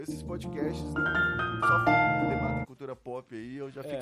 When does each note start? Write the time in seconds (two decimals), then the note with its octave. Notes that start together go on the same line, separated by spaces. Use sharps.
0.08 D#2
0.25 F1
0.44 F3
0.61 D#2
0.79 D3
0.96 D#2 F6
1.06 G6
1.15 F3 F6 A6
1.33 A#1
1.39 D#6 G6
1.51 A2
1.62 D6 F6
1.68 A#1
1.87 D#3 F5 A5
2.05 F1
2.22 D#2
2.40 F1